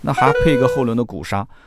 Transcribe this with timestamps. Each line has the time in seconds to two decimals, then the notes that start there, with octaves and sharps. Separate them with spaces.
0.18 F#5
0.26 A#4
0.35 B4